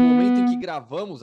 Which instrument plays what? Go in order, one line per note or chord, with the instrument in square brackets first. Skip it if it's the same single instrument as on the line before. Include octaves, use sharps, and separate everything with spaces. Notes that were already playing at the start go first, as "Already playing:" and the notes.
Already playing: [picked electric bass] B3